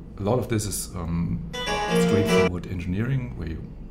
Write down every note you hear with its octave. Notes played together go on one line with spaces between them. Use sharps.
B3
G#3 D4 C#5
F3 A#3
A2
F#3 E4 G4 A4 A#4 D5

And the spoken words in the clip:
a lot of this is um, straightforward engineering, where you